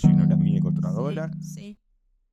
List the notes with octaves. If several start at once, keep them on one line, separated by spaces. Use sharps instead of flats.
D#3 F#3 A#3